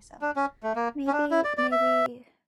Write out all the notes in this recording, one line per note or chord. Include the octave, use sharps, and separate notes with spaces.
D4
C#4
A3
A#3
C#4
D4
E4
D5
D5
E5